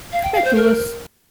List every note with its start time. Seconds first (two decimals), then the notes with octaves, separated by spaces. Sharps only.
0.12 F5
0.23 G5
0.34 F5
0.44 C5
0.55 A#4